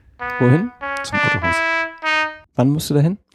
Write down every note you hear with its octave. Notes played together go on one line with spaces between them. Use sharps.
B3
C#4
D4
E4
D#4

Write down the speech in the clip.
wohin? Zum Autohaus. Wann musst du dahin?